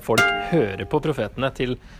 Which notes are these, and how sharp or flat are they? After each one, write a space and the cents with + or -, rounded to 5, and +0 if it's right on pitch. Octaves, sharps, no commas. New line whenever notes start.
G4 +40 F5 +5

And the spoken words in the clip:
folk hører på profetene til,